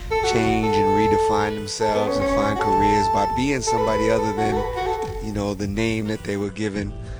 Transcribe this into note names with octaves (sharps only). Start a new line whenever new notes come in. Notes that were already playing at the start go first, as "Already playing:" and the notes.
A4
F#4
A4
A4
B3
C#4
C#4
F#4
A4
A4
B4
A4
F#4
A4
B4
F#4
A4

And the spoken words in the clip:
change and redefine themselves and find careers by being somebody other than, you know, the name that they were given.